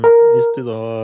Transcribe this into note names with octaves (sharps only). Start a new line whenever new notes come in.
A#4